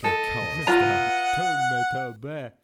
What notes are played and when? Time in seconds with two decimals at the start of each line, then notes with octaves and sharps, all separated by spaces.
0.04 A4 D#5
0.67 F4 B4 F#5 A#5